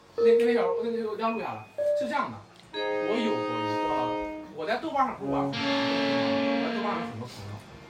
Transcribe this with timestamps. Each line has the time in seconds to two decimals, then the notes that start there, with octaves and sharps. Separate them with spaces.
0.18 A#4
1.27 D#7
1.78 D5
2.74 D#4 G#4 C5 G5
5.18 C#3
5.53 A#3 C#4 A4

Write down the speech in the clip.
那那篇小说我我一定要录下来，是这样的，我有过一个，我在豆瓣上不是玩很年很多年豆瓣嘛，我在豆瓣上有很多朋友，